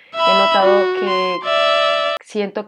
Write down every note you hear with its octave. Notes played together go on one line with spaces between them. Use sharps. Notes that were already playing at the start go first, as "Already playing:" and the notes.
E5 B5
F#4
C6
D5 E5